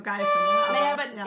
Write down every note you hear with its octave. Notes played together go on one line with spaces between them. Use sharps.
D5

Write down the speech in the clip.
geil finde. Aber, naja, aber ja.